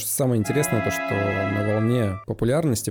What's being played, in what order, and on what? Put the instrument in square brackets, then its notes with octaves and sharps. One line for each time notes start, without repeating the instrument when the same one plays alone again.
[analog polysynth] F3 C#4 B5 [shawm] G#4 [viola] E5 [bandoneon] F5 G#5
[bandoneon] D6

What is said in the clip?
что самое интересное то, что на волне популярности